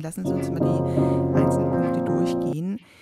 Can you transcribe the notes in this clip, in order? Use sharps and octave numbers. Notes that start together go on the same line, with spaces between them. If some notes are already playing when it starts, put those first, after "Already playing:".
F#1 F#2 C#3 F3 C4
F#1 F#2 C#3 F3 C4
F#1 F#2 C#3 F3 C4
F#1 F#2 C#3 F3 C4
A#2 F3 C4
A#2 F3 C4